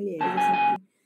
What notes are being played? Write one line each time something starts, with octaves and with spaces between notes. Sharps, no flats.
D#2 C#3 F#3 A5
G#5
G#5